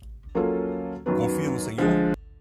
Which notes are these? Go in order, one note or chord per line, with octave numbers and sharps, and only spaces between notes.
F#3 A#3 C#4 F4 A4
F#2 D#3 F#3 B3
D3 F3 G#3